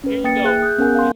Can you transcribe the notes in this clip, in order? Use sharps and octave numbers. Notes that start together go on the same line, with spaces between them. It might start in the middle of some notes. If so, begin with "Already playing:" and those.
C#4 B4
A#3 G5 D#6 A6 C#7
G#4 E5 F#6
G#4 D#6 F#6 G6
B3 C#4 A#4 F#5 G#5 G6
F5 C6